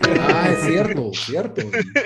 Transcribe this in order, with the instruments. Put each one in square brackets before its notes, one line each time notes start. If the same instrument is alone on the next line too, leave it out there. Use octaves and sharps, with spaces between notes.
[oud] G3 G#3 [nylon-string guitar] E4 [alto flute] B4 [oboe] D#5